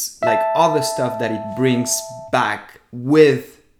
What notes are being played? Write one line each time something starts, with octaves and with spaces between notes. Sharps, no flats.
E5 A5